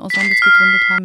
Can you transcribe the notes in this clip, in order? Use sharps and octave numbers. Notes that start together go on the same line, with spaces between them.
B6
C7
B6
F6